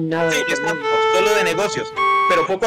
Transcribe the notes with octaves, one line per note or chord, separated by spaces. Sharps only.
B4
A4
A4
G4 C#6